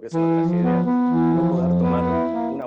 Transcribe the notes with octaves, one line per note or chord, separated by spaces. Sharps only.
E3
F3
B3
B3
E3
F3
F2
B3
E4
A#3